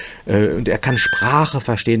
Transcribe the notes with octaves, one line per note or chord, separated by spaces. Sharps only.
A6
G6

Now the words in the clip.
äh, und er kann Sprache verstehen.